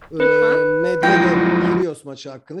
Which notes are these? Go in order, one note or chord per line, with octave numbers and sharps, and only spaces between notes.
B4
F#2 F3 G#3 E4 G5 A#6